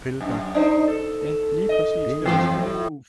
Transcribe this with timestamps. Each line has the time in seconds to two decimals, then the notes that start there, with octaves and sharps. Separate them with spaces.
0.21 F#2
0.54 D4 D#4 C5
0.88 A4
1.69 D#5
2.26 E3 F3 C4
2.59 A2